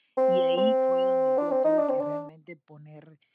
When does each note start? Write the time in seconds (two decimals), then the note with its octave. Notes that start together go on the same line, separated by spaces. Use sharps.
0.17 C4
0.57 C4
1.38 D4
1.51 C4
1.65 D#4
1.78 D4
1.89 C4
2.00 D4